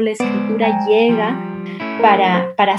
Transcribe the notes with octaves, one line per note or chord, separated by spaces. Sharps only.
G#3 B3 C5 D5
G5 G#5 A#5
F3 G3
A3 C#4 E4
A#4
C5